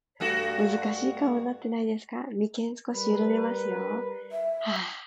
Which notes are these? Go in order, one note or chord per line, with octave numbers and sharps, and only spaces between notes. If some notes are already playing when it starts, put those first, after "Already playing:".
G2 A3 F#4
G3 A#4 B4
E5